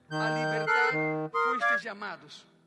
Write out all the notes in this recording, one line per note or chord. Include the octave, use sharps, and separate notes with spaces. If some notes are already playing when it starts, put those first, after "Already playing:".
D#3 G6
A4 A#4 F#6 C7
D#3
A#4 C6 D#6
D5 F5 D6 G#6